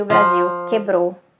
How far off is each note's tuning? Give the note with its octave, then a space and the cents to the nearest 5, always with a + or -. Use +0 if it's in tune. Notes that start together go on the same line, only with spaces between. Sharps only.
F3 +5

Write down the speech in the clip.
o Brasil quebrou,